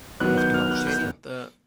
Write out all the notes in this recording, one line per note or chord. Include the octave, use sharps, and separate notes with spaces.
D#3 F#3 B3 F#6
G6
F6
F#6
G6